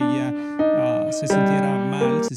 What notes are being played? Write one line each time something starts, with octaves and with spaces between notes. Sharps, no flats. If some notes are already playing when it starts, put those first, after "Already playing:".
Already playing: D4
D#4
G3
A#3